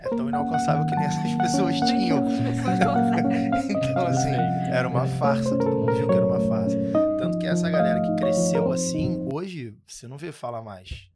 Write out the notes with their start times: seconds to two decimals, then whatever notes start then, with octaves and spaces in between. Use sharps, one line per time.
0.06 C5
0.12 A#3 A#4
0.33 F#5
0.40 C#4
0.54 F#5
0.68 D#3
0.76 F#5
0.92 F#5
0.97 F#3 A5
1.25 A#3
1.40 F#5
1.54 C#4
1.82 A#3 F#5
2.11 C#4
2.39 A#2
2.67 F#3 F#5
2.82 F5
2.96 A#3 F#5
3.25 C#4
3.52 C4 F5
3.75 D#5
3.82 C3
3.96 F5
4.10 C3
4.17 F#5
4.38 F3 F#5
4.67 C4
4.95 C3
5.24 A3 C#5
5.46 C5
5.52 C#4
5.60 A#4
5.66 A4
5.80 A#2
5.88 A#4
6.09 F#3 C#5
6.38 A3
6.67 C#4
6.95 D#4 D#5
7.23 F3
7.51 F3
7.74 D#5
7.79 A3 F5
8.09 D#4
8.23 C#5
8.37 F3
8.55 A#4
8.66 C4 C5
8.94 D#4